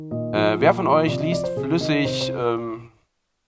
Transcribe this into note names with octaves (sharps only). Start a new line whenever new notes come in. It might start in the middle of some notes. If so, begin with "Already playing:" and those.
Already playing: D#3
A#2 D#5
F3
A#2
F3
C3 D5
D#5
F3 D5
C5
C3 G#4
D#3 D#5
C3 C5
C5